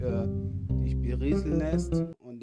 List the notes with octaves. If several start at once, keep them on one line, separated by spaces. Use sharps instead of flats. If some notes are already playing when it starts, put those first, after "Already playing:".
Already playing: G1 F2 C3
G3
C2 C3
G3
E3
F3
E3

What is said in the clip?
äh, dich berieseln lässt und